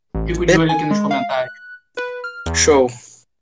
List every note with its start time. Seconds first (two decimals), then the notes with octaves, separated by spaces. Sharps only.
0.15 A1
0.69 G#5
0.91 G#3
1.11 F5
1.30 F#6
1.97 B4
2.24 F6
2.46 E2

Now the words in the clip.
Fico de olho aqui nos comentários. Show.